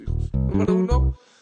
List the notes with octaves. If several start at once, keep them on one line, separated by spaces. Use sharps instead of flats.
D#1
C2
G2
F#3
C2